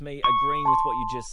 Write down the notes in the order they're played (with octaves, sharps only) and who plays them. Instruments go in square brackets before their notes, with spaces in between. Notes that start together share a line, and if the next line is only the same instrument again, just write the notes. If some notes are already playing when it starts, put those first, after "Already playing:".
[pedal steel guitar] C#6
[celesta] A5 C6